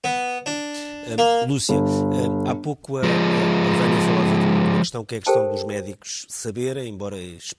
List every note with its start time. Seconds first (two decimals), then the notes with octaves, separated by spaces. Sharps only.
0.04 B3
0.46 D4
1.18 A#3
1.69 G1
3.03 F3 G#3
5.26 G4 A4 A#4 C5 G5 A5